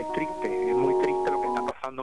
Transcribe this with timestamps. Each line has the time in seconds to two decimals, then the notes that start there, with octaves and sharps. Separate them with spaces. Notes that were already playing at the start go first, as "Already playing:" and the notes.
Already playing: D#4
0.09 F#4
0.29 F#3
0.48 A#3
0.67 C#4
0.86 G#3
1.07 C#4
1.25 G#4
1.45 B3